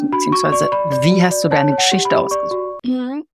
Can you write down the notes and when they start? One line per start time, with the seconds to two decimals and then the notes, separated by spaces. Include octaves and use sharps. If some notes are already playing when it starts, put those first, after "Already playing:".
Already playing: D4
0.12 F#4 B5
0.32 F#4 C#6
0.52 D5 C#6
0.72 D5 B5
0.92 D5
1.12 F#4
1.31 D5
1.51 C#5 A5
1.72 C#5
1.78 F#5
1.92 G4
2.05 B5
2.12 G4
2.31 D5 C#6
2.51 F#4